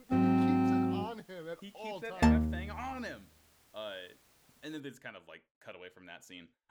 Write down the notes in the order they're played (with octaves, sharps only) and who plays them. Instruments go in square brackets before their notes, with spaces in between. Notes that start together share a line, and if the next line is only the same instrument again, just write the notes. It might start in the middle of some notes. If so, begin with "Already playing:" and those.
[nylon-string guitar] G#2 F#3 C5 [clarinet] C4
[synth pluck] D#2 A#3 A5 A6